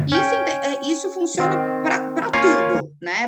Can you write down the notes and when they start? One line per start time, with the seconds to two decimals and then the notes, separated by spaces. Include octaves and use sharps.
0.12 C#4 G5
1.39 D#3 C4
2.33 A#3 C#4 F4 C#5 F5 G#5